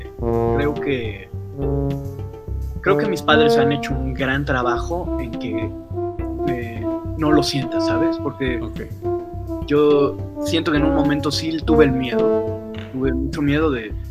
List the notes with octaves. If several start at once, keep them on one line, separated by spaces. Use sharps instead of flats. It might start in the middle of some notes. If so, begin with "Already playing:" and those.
A#2
C#3
D3
A#3
F4
E4
E4
F4
F4
E4
F4
E4
F4
E4
D4
D4
C#4
A#3
A3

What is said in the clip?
Eh, creo que creo que mis padres han hecho un gran trabajo en que eh, no lo sientas, ¿sabes? Porque yo siento que en un momento sí tuve el miedo, tuve mucho miedo de